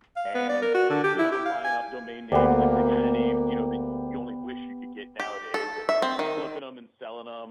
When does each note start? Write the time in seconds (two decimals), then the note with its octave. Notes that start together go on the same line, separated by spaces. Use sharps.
0.16 F5
0.35 B3
0.50 D5
0.62 A#4
0.75 F#4
0.90 D3
1.04 G4
1.19 E4
1.32 G4
1.46 F5
1.65 G#5
2.32 D2 A#3 B3 G4
5.20 G4
5.54 A4
5.89 E5
6.02 C4
6.19 D#3